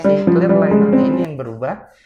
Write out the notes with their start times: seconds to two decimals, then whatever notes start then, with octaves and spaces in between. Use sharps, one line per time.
0.04 G3
0.27 F3
0.49 G3
0.71 G#3
0.93 C4